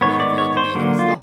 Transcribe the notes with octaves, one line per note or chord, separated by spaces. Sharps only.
D#3 G#3 B3 C#5
D5
C#5
C5
D3 F#3 A#3
F4